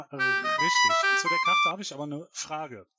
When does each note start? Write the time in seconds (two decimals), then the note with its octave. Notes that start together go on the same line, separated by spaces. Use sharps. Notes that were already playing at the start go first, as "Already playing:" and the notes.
0.19 G4
0.44 D#5
0.58 B5
0.75 B5
0.90 E5
1.03 G4
1.26 C6
1.45 D6